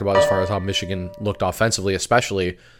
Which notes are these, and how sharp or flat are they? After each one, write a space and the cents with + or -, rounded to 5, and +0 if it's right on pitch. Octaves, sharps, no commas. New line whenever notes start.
D5 +0 B5 -45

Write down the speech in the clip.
about as far as how Michigan looked offensively, especially.